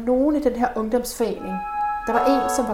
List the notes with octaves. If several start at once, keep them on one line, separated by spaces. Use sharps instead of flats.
G#5 E6
B3 A4 C#5